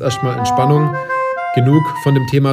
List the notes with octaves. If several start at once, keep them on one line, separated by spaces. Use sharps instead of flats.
G4
B3
F4
C5
C5
F5
B5
A#5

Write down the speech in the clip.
erstmal Entspannung. Genug von dem Thema